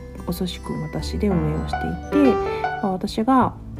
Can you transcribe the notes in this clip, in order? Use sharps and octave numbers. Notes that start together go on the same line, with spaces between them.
D2
F#5
G3
G4
A4
F#5